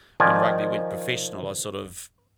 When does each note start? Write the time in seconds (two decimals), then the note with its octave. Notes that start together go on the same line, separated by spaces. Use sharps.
0.20 D#3 F3 D5 G#5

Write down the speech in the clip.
when rugby went professional, I sort of